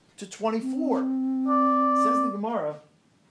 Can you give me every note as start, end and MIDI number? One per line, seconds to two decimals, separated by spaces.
0.62 2.28 60
1.48 2.38 74